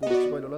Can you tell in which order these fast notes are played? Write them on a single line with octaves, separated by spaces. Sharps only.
D#5 B3 F#4 D5